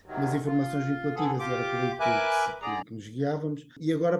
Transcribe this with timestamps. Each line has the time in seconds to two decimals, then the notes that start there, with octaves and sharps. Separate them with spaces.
0.06 E2 C3 D#3 F#3
0.46 F4
1.15 D3 B3 G#4 A4
1.39 F4 G4 D6
2.00 A#4 B4 E5 G#5 D6 F#6
2.62 D3 G#4 D5 A#5